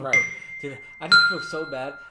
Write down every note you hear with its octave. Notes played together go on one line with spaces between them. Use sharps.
C7
F6